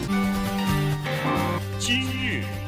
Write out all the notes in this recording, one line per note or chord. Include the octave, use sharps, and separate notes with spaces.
F#5
A#5
D#2 C4
A#1 C6 D6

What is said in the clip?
今日